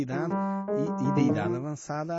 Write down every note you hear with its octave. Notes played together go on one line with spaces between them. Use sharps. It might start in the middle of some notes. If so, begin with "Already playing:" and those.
F3
G3
G#3
G3
G3
D3
D#3
F3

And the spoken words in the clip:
idade e, e da idade avançada